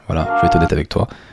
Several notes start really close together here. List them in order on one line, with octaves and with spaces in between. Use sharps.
F5 F#4 A#4 D4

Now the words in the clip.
Voilà, je vais être honnête avec toi.